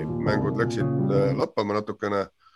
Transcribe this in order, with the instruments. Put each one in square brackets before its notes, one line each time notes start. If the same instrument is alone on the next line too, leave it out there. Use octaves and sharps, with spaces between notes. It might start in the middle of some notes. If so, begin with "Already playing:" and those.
Already playing: [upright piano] D#2
A#2
C2
C2
A#2
[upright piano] A#2 [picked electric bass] C#3
[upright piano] G3
C2